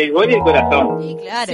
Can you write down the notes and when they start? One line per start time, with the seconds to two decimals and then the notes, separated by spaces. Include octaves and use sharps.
0.24 E3 C#5
0.33 G#5 B5
0.40 E2 F#5 A#5
0.49 E5 G#5
0.57 A#3 D#5 F#5
0.66 B4
0.74 D#4 A#4
0.82 G#4
0.89 E3 A#4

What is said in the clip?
el gol y el corazón. Sí, claro.